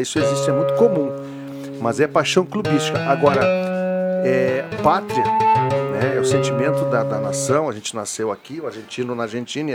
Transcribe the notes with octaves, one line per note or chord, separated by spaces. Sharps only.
D#3
C#3
D#3
E3
F#3
G#3
F#3
E3
A3
G#3
A3
A3
A3
C3
C#3
C3
C#3
C#3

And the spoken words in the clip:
isso existe, é muito comum. Mas é paixão clubística. Agora, é pátria, né? É o sentimento da, da nação, a gente nasceu aqui, o argentino na Argentina e